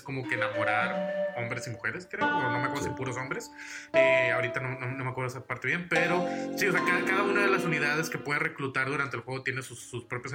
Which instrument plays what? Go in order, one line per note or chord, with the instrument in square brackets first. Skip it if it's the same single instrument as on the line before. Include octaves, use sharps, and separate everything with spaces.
[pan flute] D#4
C5
D5
F#5
F#3
D5
D5
[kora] D4
E4
[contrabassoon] F#1 [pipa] C5 F5 G5
[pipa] D#3 C6 [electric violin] B3 F4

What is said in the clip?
como que enamorar hombres y mujeres, creo, o no me acuerdo si puros hombres. Eh, ahorita no, no- no me acuerdo esa parte bien, pero sí, o sea, cada, cada una de las unidades que puede reclutar durante el juego tiene sus, sus propias